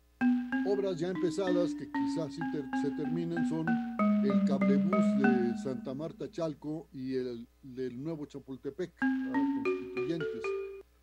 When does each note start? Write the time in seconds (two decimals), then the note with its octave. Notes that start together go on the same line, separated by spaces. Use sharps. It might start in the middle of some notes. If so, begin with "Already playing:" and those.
0.21 B3
0.52 C4
1.15 D#4
1.47 D4
1.95 C#4
2.41 C4
2.73 C4
3.05 B3
3.37 B3
3.67 A#3
3.99 G#3
4.30 G3
4.61 G3
4.93 G#3
5.24 A#3
9.02 C4
9.34 C#4
9.65 F#4
9.97 F#4
10.20 A4
10.44 G4